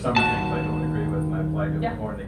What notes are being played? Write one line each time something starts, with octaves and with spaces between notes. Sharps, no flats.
D#2 F#4 A5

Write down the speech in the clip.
some of the things I don't agree with, and I flagged it Yeah. before, and they